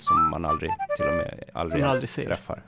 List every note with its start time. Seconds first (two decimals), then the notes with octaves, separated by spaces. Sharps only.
0.07 D6
0.17 E6
0.48 D6
0.68 A5
0.79 G5
0.89 D5
0.99 D5
1.71 E5
1.81 D5
1.91 C5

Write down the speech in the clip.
som man aldrig, till och med aldrig, Som ens aldrig träffar.